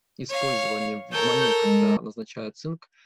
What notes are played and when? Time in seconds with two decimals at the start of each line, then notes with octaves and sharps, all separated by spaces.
0.29 C#5 F5
1.12 A4 A#4 C#5 G6
1.63 G#3